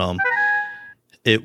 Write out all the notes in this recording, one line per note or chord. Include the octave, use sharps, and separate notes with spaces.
G5
B4
A#5
G#5